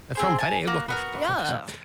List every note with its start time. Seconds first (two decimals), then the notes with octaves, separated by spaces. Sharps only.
0.15 C4 G#4 C5
0.39 G#5 A5
0.67 A#3 F#4
0.88 B3 F#4 A#4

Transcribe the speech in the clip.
Framferd er jo godt norsk, da, Ja. faktisk.